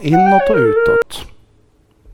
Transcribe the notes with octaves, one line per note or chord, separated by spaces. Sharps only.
F#5
G5
C#5
A#4
A4
A#4